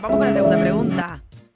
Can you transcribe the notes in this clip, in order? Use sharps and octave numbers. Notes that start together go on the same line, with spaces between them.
C#3 G#3 E5
D5
C#3 E3 G#3 E5
C#3 F#3